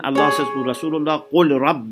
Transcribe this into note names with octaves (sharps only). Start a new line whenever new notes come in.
G#4 C#5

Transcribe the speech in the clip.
allah says to rasulullah qul rabb